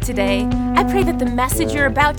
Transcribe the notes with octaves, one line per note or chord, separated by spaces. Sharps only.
B3
A2